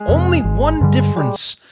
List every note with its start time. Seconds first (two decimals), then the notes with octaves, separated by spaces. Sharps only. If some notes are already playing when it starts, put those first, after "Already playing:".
Already playing: G#3
0.09 F2 C3
0.44 G#1
0.81 G2 D3 G3
1.17 G3